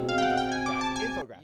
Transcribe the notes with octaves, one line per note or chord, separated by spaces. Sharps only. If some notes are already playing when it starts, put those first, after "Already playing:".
Already playing: B2 G#3 C4
F5
G5
F#5
G5
G#5
D6
A5
G#5